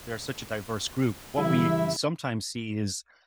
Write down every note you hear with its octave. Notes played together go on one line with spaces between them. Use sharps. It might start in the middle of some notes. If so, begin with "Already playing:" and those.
C#3 E3 G3 E4 E5